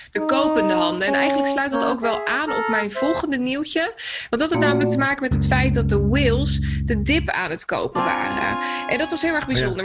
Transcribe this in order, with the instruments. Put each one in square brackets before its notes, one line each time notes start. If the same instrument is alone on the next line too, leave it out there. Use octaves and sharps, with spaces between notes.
[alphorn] D#4
C#4
[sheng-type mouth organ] A#3 C#4 C#5 G6
G#4 E5
A4 A#5 F6
C5 E5
[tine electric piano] A#2 [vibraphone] A3 D5 [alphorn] F#4
[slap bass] C#2 F#2
[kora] C4 D4 [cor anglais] F4 [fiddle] C#5 G#5